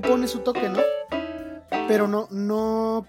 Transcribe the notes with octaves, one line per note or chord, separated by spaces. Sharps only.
C#4 G4 A4 B4
B3 F4 F#4
A4 C#5 D5
C#4 D#4 E4
A3 D#4 G4 F#5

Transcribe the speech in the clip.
pone su toque, ¿no? Pero no, no